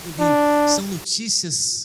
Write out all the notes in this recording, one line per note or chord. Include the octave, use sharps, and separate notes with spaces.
D4